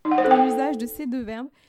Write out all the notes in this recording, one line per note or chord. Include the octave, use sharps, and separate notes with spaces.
D#4
F#5
C5
A4
G5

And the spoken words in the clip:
dans l'usage de ces deux verbes,